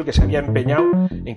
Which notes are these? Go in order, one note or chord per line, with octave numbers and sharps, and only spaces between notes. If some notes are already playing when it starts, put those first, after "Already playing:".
G2
G1
A2
C3
F4
F#3
F1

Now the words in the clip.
el que se había empeñado en